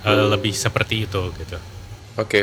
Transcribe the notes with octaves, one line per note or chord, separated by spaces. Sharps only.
D4 F#4 G4 A4 B4 C5